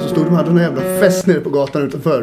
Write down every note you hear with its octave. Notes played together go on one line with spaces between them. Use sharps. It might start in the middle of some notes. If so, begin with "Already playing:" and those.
Already playing: F#3 G#3 A#3
F3
F#3
F#3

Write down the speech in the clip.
Så stod de och hade en jävla fest nere på gatan utanför.